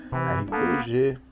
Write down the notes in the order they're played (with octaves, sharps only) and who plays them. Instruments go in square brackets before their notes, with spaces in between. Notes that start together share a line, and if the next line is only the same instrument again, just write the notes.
[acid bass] C3 [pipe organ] E3
[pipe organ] A#3 B3 [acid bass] A4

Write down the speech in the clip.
RPG,